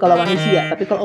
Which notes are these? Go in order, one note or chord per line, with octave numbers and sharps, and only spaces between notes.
C3
A#3
G3
D#3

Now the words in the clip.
kalau manusia. Tapi kalau